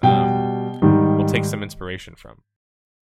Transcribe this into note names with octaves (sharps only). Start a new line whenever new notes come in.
B2 G3 G5
G#2 D#3 G3